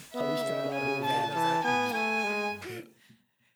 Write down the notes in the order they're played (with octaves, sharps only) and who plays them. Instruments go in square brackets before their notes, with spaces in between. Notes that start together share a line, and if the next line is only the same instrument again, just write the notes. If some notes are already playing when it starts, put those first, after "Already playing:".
[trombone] B3 [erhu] E5
[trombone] C#3
[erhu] G#5
A5
[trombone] E3 [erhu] A5
[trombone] B3 [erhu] G#5
[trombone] A3 [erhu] G#5
[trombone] G#3